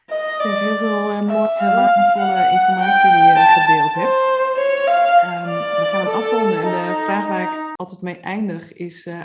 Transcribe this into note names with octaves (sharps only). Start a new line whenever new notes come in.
D#5
D5
E5
F5
F#5
G5
A5
C5
C#5
F5
D5
A4
D#4
D#4